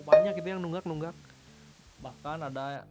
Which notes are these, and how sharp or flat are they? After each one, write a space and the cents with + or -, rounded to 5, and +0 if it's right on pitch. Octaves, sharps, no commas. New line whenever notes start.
D#5 -10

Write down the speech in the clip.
banyak itu yang nunggak nunggak bahkan ada